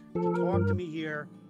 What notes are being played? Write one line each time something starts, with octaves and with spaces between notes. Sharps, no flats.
F3 A4
A#4
G2 A#4